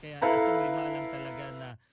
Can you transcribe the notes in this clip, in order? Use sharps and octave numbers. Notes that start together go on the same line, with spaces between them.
E4 A4 B4 F5 A#5